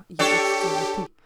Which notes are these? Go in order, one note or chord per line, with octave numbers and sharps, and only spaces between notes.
D4 G4 A4 C#5